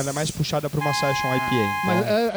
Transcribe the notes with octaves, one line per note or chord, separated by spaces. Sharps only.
G#5 C6